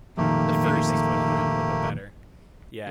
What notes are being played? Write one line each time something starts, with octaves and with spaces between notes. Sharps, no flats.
F2 A#2 D#3 A3 A#3 G4